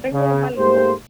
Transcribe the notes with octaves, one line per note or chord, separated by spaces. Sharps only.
C#3
G#2 A3 A#3 G4 C5